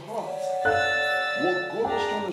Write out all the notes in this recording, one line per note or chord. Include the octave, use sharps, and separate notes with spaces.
C#5 D5 F#5
A4 F5 E6 F#6 A6
D4 G#4 G5 A#5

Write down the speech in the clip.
heart. What God was trying to